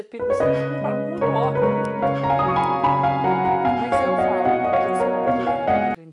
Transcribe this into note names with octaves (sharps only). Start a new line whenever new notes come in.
B4
C#5
C#3 B4 D#5
G#3
C#3 A#4 C#5
A#4
B4
G#3 A#4 C#5
C#3 C#5 F5
A#5
F5 G#5
D#6
F#3
C#6
G#5 B5
C#3 G#5 B5
F5 G#5
F#3 F#5 A#5
F#5 A#5
B2 F5 G#5
C#5 F5
F#3
D#5 F#5
B2 D#5 F#5
D#5
C#5 F5
F#3
A#4 C#5
B2 C#5 F5
F5 G#5
G#3 D#5 F#5